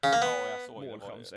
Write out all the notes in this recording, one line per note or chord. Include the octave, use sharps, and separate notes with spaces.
C#3
A#3
B3